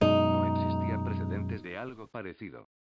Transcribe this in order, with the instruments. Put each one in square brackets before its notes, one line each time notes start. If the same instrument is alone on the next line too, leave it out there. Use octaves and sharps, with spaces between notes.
[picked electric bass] F#2 B2 G#3 [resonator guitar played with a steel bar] D#4